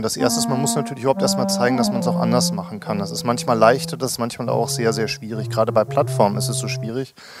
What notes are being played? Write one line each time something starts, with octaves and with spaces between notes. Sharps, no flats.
C4
A#3
G3
C4
A#3
G#3
G3
F3
E3
F3
E3
C3
C#3
C3
A#2
A#2
C#3
A#2
C3
C3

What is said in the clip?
Das erste ist, man muss natürlich überhaupt erstmal zeigen, dass man es auch anders machen kann. Das ist manchmal leichter, das ist manchmal auch sehr, sehr schwierig. Gerade bei Plattformen ist es so schwierig,